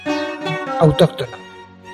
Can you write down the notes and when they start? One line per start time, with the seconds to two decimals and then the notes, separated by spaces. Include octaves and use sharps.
0.06 D4 D#4 F#4
0.41 D4 F#4
0.66 C4